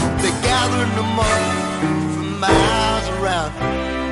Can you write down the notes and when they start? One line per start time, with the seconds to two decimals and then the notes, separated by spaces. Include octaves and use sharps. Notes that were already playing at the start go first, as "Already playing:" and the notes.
0.01 G#1 C3
1.30 E5 D#6 A6
1.82 D#3
2.48 C2 C3 A4 A#4 D#5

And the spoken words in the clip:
They're gathering them up from miles around,